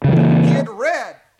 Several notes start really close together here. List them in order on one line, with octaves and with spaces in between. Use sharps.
C#3 F#3 E3 A#3